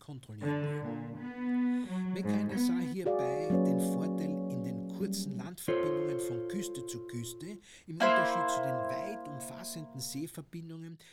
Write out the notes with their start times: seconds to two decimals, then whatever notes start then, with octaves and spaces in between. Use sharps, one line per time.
0.41 D3
0.81 A#2
1.19 B3
1.88 F#3
2.23 G#2
2.54 B3
3.05 F#4 G#4 D5 F5
3.50 F#3 A#3 C#4 B4 C#5
5.01 G3
5.68 F4 A4 C5 C#5
8.00 A#3 E4 C5